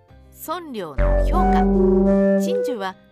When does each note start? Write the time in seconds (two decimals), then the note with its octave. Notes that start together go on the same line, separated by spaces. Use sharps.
0.98 F#1 D5
1.34 G3 F#5
1.74 F#4
2.06 D5
2.47 B4